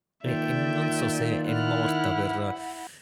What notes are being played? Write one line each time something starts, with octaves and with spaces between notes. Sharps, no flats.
D#3 A#3 F4 D5 E5 G5
E4 F#5 F6 F#6